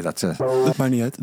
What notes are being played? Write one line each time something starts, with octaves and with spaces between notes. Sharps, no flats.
C3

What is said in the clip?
Dat, uh... dat maakt niet uit.